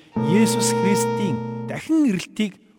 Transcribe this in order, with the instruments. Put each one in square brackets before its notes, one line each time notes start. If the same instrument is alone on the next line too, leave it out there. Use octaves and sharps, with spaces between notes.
[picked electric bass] B2 A3 [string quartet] A#4